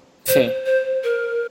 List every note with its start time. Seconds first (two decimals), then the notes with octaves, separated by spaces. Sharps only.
0.28 C5
0.66 C5
1.04 A#4